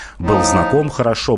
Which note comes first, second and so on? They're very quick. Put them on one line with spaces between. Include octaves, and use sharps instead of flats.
A2 D#4 F3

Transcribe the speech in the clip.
был знаком хорошо,